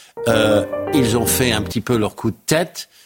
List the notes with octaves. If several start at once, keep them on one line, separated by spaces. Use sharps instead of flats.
A#4
G2 C5
D5
G2
D5
G4
F1 A#4
F2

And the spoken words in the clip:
euh, ils ont fait un petit peu leur coup de tête.